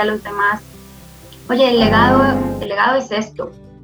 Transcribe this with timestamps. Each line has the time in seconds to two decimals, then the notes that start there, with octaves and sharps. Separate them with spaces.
1.75 G1 F3 G#3 C4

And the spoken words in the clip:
a los demás, oye, el legado, el legado es esto,